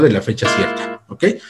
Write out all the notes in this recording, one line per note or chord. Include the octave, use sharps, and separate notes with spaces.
G#3 A#3 E4 F4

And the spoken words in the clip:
De la fecha cierta, ¿ok?